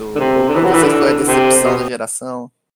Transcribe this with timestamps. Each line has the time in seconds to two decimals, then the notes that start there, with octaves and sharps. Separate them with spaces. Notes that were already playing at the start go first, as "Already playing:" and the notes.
0.16 D3
0.20 C3
0.48 D3
0.56 E3
0.65 F#3
0.73 E3
0.83 D3
1.27 C3
1.63 B2